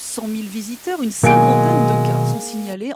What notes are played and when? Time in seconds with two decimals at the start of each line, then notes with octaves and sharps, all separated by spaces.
1.23 B2 D#3 F#3 G#3 A#3 G#5 D7